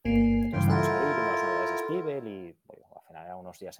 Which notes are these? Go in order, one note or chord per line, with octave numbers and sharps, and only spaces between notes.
G1 A#3 G#5 C7
G2 C#3 E3 F5 G5 C6
E4 F4 A4 A#4 F#5